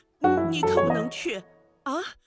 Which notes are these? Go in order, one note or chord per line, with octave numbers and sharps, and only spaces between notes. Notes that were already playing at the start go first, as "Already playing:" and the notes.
F#2 F#4
E4
E3
F#2 A4
C#5
E3
D#5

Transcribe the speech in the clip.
你你可不能去啊！